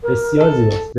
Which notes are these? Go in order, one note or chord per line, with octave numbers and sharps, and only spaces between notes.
A#4
A4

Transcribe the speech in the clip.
بسیار زیباست.